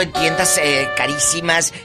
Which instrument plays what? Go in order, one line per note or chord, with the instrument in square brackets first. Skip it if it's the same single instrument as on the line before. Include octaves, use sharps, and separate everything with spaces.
[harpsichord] C#4 F#4 [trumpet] D5